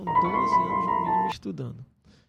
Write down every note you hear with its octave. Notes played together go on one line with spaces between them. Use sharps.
A#5
B5
C#6
C6
B5
C6
A#5
A5